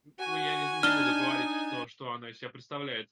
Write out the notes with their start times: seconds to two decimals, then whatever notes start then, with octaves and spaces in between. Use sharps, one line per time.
0.19 F#4 G#5
0.83 D4 D#4 F6 G7